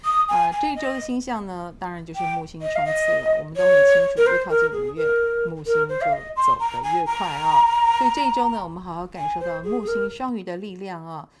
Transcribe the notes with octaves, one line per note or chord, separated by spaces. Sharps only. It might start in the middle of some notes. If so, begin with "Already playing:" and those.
D#6
G#5
G#5
D#5
G5
D#5
F5
D#5
C#5
A#4
C5
A#4
G#4
A#4
A#4
C5
F5
D#5
C6
A#5
G#5
A#5
G#5
C5
G#4
G#4
A#4